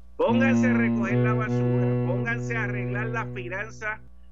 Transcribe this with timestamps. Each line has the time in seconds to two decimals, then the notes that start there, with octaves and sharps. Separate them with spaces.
0.27 A#2
1.07 B2
1.48 B2
2.28 B2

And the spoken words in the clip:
Pónganse a recoger la basura, pónganse a arreglar las finanzas